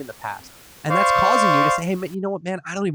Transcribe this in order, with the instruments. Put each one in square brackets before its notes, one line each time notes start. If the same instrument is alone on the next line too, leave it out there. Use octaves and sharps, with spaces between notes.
[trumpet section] C5 D5 F5 C#6